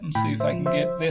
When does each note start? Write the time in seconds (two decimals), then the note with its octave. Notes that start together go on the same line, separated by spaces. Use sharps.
0.15 A2 G5 B5
0.40 C5 E5
0.53 F3
0.66 C5 E5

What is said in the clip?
and see if they can get. They're